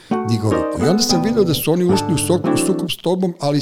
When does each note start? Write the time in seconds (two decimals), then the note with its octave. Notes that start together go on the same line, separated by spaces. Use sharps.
0.11 A3 F#4 F#5
0.51 C#4 D#4 A#4 C5 D5 D#5
0.79 G#3 B3 A4 F#5
1.09 D2 B2 B3 G5
1.89 G#2 D3 A#4 A5
2.44 E3 F#3 A3 C4 D4 E4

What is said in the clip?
digao ruku. I onda sam video da su oni ušli u, sok, u sukob s tobom, ali